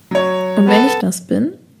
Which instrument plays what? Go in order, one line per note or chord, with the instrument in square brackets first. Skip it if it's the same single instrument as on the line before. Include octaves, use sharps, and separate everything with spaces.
[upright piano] F#3 C#5
[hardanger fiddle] B3 A4